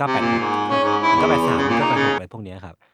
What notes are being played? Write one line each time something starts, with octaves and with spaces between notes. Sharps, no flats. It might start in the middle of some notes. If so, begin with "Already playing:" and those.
C3
A#2
G#2
C#4
G#2
E4
E2
E2
C#3
A#2
D#4
C#3